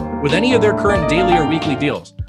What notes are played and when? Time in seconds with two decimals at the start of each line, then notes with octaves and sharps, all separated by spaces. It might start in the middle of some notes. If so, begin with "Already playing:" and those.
Already playing: D#2 A#3 C5
0.12 A#3
0.32 D4
0.51 A2
0.70 A3
0.89 A#3 D5
1.02 D#5
1.08 D4
1.17 F5
1.27 D#3 G5
1.46 D2
1.65 D2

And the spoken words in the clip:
with any of their current daily or weekly deals.